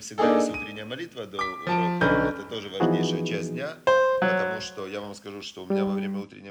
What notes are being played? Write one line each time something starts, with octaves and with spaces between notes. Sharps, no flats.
A#3 D4 D#4 G#4 A4
D#7
D6 B6
F3 A5 D7
B1 D3 C#4 B4 G6
E3 F3 B3 D#4 F#4 G#4
C5
F#3
G3